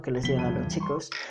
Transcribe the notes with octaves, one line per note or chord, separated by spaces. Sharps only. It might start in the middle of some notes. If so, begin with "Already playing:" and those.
C3 F3 B3 B6 G7
D#1 G2 D#7
E3 G3
C6 C#6